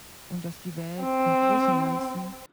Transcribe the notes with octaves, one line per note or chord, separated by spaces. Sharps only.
C4